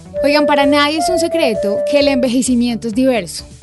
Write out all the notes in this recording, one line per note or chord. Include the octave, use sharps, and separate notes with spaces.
D5
F5
E5
E5
D5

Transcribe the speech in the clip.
Oigan, para nadie es un secreto que el envejecimiento es diverso.